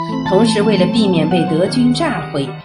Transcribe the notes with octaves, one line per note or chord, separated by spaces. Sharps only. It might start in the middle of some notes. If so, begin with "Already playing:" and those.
Already playing: E3 B5
A3 C4
E3 A5
A3 C4
F#3
A3 C4
F#3
B3
F#3 F#5
C4
D#3